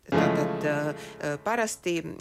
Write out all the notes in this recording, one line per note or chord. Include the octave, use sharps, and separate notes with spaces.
C#3 E3 F3 G#3 A3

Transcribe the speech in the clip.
Tātad parasti